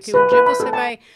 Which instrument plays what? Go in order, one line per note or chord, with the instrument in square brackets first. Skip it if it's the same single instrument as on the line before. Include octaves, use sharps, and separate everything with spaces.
[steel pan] B4
B4
B5
A4
A5